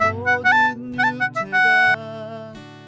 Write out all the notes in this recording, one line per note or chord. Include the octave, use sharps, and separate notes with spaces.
E5
F#5
F#5
A5
F#5
A5
F#5
E5
F#5